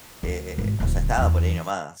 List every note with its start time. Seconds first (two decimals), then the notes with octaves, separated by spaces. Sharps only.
0.23 D2
0.58 G#1
0.80 D1 C#3
1.18 E2 E3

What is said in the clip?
eh, o sea, estaba por ahí nomás.